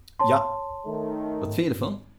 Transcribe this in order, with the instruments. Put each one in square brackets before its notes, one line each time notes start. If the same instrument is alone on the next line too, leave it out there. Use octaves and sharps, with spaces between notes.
[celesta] C#5 A5 C6
[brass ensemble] D#3 A3